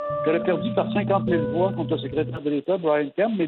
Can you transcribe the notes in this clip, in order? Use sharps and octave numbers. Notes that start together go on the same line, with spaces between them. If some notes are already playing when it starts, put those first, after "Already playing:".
Already playing: D5
D3
A3
F#3
B2
A3
B2
A3
B2 B4
B2
A3
B2
B2
B2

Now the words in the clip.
Elle a perdu par 50 000 voix contre le secrétaire de l'État, Brian Kemp, mais